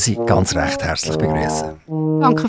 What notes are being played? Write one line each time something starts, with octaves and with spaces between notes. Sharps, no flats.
A#2
C#4
D#2
D#3